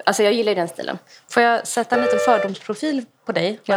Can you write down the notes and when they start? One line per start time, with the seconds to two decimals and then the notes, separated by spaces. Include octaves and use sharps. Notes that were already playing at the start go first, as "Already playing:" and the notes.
1.94 B4 D5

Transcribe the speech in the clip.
Alltså jag gillar ju den stilen. Får jag sätta en liten fördomsprofil på dig vad Ja.